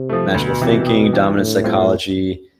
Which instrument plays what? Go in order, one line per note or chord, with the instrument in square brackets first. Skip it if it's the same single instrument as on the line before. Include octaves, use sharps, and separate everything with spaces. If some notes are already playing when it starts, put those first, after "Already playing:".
Already playing: [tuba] C3
[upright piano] F3 A3
[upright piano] D2 [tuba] B2
[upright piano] C3 E3
F2
E3 G3 D4
[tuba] A2 [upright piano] D3
[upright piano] G3 C4 F4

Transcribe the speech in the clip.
magical thinking, dominant psychology.